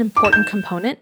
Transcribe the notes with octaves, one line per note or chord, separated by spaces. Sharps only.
D6
E7
G6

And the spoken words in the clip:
important component